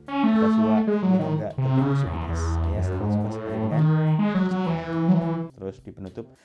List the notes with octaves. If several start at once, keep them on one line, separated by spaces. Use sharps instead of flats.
C#4
A3
G#3
F#3
D#3
C3
C#3
E2
E2
F#2
G#2
A2
D#3
G#3
F#3
F#3
E3
F#3
E3